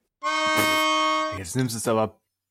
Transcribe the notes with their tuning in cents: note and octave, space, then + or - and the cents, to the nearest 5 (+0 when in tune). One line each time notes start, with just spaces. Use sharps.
D#4 +0 C#6 +0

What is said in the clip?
Pff, jetzt nimmst du es aber